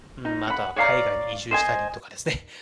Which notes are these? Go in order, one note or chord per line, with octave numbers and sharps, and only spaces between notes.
D#4
F#5 B5
C#5 D5 F5 A#5
C5 D#5 G#5